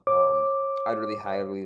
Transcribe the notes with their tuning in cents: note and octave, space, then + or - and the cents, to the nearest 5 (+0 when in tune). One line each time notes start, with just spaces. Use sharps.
C#5 -30 D6 +0